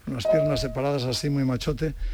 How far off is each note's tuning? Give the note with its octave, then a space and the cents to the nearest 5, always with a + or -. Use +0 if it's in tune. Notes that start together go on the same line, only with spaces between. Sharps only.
D#5 +30